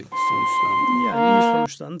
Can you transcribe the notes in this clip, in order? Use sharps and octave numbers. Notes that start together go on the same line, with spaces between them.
C6
A#3